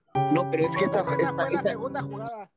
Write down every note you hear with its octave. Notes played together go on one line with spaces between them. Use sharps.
C#3 G4 G5
E3 B5
C#5 C#6
C#3 B4 B5
G3
C#3